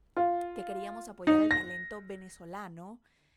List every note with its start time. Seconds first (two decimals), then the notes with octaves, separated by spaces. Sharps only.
0.17 F4
1.27 D#4
1.51 A#6